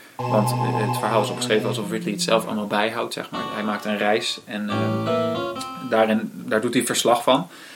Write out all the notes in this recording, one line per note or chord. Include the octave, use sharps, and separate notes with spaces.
B2 G#5 A5 C6 E7
F3
D4 F#4
A1 C#4 G4 D6
E3 A#3 E4 B4
C#4 F4
C4